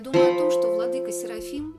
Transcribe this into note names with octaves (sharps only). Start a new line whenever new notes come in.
F3 B5